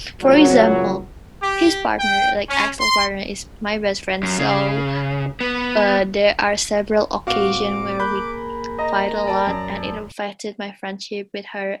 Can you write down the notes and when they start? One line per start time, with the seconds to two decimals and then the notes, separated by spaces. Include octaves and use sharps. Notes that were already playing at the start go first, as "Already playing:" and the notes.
0.21 C#2 A#2 E3 F#3
1.43 G4
2.00 G5
2.49 C#4
2.80 C6
4.23 F#2
4.39 C#3
5.41 B3
7.27 A2 C4 F#4 F5 D6
8.00 A#3 G#4 A#4 B5 F#6 G6
8.79 D#5 A#5
9.28 D5 A5
9.47 F#2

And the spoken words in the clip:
For example, his partner, like Axel's partner, is my best friend. So, uh, there are several occasions where we fight a lot, and it affected my friendship with her.